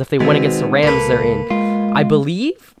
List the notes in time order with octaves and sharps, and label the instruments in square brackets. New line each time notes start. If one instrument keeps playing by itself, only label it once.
[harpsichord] B2 [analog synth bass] D#3 [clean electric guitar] G#3 B3 C4
[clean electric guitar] C#2 A4 [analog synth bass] A#2 [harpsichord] A#3 B4
[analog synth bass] G#3 [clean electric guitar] F4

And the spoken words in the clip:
If they win against the Rams, they're in. I believe